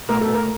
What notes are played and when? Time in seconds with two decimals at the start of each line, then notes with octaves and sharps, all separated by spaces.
0.09 A2 A#4
0.21 A4
0.34 A#4